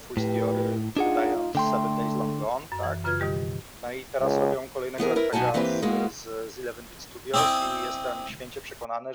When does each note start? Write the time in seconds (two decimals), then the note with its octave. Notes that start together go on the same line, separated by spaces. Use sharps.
0.17 F2 A2 G4 B4
0.97 D4 D#4 F4 G#4 F#5
1.55 D3 A3 G5 C6
2.72 F#2
2.83 E3
3.04 F#2 C#3 F4 B4 F6 G#6
3.20 B2 D#3 G3 G4
4.22 C#2
4.98 E3 B3 G#4 A#4
5.16 E4 A#4 B4
5.33 F#2 B2 D#4 F#4 G#5 A5
5.54 E3 A#3 C4 G4 G#4 B4
5.82 G#3 A#3 B3 F#4
7.34 C4 E4 D5 D#5 G5 G#5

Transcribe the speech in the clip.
Full Theory wydając Seven Days Long Gone, tak? No i teraz robią kolejnego RPG z, z, z 11-bit Studios i jestem święcie przekonany,